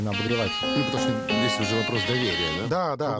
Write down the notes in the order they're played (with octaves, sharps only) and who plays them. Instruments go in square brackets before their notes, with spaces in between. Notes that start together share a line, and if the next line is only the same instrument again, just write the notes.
[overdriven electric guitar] A#3
A#3
G#4
[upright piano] C4
C4
[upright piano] G#3 [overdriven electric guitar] F#4
[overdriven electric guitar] F4
C#4
D#4
C#4
D#4
C#4